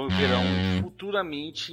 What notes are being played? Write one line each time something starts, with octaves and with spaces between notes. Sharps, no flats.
F#2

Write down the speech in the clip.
verão futuramente